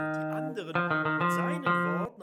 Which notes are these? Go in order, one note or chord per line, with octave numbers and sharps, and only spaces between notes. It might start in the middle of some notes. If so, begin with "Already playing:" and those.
Already playing: D#3
F3
D#3
D#3
F3
F3